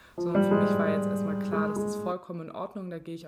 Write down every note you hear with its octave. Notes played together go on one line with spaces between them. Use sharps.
F3
G3
G#3
G#3
G#3